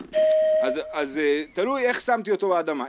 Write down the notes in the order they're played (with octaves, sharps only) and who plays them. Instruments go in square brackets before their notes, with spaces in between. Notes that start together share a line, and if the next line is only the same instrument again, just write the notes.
[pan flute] D#5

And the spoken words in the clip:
אז, אז אה, תלוי איך שמתי אותו באדמה.